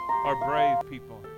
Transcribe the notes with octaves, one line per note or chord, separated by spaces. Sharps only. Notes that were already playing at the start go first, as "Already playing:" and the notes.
Already playing: C6
A#5
A#5
F5
F5